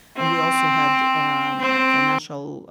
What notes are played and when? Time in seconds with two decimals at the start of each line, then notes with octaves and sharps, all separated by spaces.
0.17 C4
1.60 C4